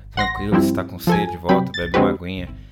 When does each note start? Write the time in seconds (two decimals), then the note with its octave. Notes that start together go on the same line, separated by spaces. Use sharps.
0.17 F#5 C6 A#6
0.52 G2 F3 G3 C4 E4
1.07 F3 A4 G#5
1.49 C3 F#3 G5 B5
1.74 A6
1.94 D3 G#3 C4 F#4 G4 B4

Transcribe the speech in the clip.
Tranquilo, se tá com sede, volta, bebe uma aguinha